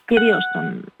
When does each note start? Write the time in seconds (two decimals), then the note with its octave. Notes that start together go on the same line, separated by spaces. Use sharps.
0.17 F#5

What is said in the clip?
κυρίως τον